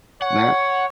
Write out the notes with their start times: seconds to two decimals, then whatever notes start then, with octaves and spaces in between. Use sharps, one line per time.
0.22 C#5 F#5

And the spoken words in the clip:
né,